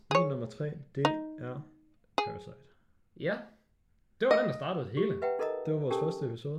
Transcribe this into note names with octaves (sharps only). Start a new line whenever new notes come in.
G#4 C#5
D#4
G#4
D#5
G4
B4 E5 F#5 G5 A#5
D#4 A4 A#4 D#5 A#5 D#6
C#4 D4 G4 A4 A#4 A5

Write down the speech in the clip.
Min nummer tre, det er Parasite. Ja, det var den, der startede det hele. Det var vores første episode.